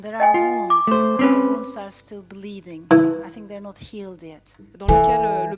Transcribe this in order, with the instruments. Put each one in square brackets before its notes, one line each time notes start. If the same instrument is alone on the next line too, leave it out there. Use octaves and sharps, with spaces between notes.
[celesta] D#5 G5 G#5
[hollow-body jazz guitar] F4
[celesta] D6
[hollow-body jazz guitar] A3 C5
C4 C#4 B4
[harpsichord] E3
[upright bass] E3 [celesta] A4 G#5